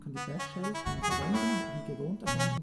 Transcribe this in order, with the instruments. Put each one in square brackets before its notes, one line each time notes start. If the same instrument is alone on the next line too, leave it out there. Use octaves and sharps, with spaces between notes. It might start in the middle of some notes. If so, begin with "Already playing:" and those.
Already playing: [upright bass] D3
[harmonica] B3
C#4
C#4
E4
[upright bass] G#2 [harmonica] F#4
[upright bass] F#2 [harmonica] G#4
[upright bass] E2 [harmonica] F#4
[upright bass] F#2
[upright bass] A2 [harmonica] E4
[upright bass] B2 [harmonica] C#4
[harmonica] C#4